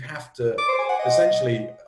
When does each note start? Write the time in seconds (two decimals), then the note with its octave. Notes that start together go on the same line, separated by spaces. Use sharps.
0.58 D6
0.68 C5
0.79 G#5
0.89 F#5
0.99 D#5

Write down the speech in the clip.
have to essentially